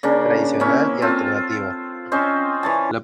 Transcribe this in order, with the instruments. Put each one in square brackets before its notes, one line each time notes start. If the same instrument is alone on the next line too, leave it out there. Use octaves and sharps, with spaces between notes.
[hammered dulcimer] C#3 A#3 D4
A#3 C4 C#4 E4
C4 F4 A4
C4 C#4 C5 D#5
E3 C#5 A5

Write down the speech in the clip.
tradicional y alternativo. La